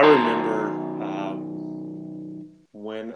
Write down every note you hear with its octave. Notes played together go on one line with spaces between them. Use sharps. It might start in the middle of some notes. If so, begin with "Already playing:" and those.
B1 D#3 F#4 A5 A#5 C6